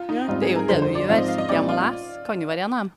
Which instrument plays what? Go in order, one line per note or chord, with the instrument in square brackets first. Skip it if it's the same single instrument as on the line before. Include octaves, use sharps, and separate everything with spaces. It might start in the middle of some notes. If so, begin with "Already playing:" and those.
Already playing: [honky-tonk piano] F4
D#4
[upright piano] G#2 G3 C4 D#4 [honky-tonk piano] F4
[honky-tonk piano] G#4
A#4
[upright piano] G1 F2 D3 [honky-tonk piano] C5
[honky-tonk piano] C5
D5
[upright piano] G#2 F3 C4 D#4 [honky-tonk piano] F5
[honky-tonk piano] D#5
F5
D#5
[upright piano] A#1 A#2 G3 C4 D#4 [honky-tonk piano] D5
[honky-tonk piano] F4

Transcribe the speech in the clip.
ja. Det er jo det du gjør. Sitter hjemme og leser. Kan jo være en av dem.